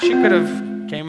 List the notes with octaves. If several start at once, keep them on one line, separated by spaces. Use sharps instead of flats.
F4
C4
G#3